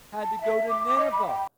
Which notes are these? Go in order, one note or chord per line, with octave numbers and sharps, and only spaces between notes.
A5
E5
D6
D6
D#5
B5
G5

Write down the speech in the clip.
had to go to Nineveh.